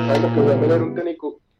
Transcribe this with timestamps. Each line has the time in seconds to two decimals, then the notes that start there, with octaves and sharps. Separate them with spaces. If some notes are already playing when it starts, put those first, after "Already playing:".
Already playing: A#2 A#3 E4 B4
0.35 C#3 G3 B3 E4